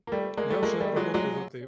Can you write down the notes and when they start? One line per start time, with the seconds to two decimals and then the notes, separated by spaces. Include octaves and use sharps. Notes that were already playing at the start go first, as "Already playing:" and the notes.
0.07 A#3
0.12 G3 A3
0.37 G#3 A#3
0.50 G3 A3
0.63 G#3 A#3
0.80 G3 A3
0.96 F#3 G#3
1.14 F#3 G#3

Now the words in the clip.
Я уже работаю в этой